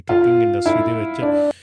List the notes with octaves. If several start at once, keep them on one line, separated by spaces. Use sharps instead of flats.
F4
E4
D4